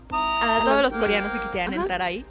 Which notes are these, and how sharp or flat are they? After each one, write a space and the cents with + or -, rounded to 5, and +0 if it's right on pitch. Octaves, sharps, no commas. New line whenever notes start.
E4 -10 A#5 -10 D#6 +0
A#3 +0 G5 -25